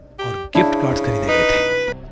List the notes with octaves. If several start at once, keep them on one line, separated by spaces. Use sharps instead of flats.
G4
C#3 D4 E4
D#4 B4